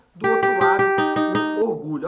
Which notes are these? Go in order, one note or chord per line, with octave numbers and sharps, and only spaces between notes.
G4
G4
G4
G4
D#4
D#4
D#4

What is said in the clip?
do outro lado o orgulho.